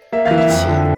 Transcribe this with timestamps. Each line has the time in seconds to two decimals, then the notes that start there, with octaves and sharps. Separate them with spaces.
0.12 A#3 E5
0.26 F5
0.31 E3
0.38 E5
0.50 F2
0.68 D3